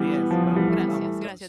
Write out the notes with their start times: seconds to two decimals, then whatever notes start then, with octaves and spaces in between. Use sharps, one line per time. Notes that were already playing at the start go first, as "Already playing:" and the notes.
Already playing: E3 G3 B3
0.31 F3
0.44 F3
0.56 E3 G3
0.69 A3
0.78 B3
0.89 A3